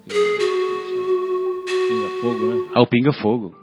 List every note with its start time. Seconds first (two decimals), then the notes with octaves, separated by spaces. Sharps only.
0.10 A#4
0.13 G#4
0.40 F#4
1.67 F#4